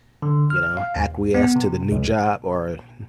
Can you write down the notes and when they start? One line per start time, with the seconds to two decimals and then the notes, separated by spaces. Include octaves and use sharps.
0.22 D3
0.50 F6
0.77 F5
0.96 D#2
1.34 B3
1.56 C3
1.92 C#2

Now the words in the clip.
You know, acquiesce to the new job or